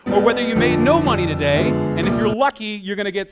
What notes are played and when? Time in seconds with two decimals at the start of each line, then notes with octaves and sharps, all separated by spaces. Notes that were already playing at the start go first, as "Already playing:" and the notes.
0.06 B1 B2 G3 B3
0.56 G1 F2 D3 F3
1.05 F2 D3 G3
1.54 F#2 D3 F3 G#3 B3
2.03 C2 A#2 G3 A#3